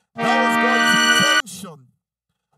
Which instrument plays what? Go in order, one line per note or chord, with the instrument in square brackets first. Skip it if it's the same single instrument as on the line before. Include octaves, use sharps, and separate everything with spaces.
[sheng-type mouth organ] A#3 [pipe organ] D#4 G4
[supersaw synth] F#6